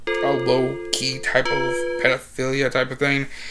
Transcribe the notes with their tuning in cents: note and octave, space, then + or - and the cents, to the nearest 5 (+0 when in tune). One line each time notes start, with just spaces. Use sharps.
F4 +0 A4 +5 C5 +0
F4 +0 B4 +0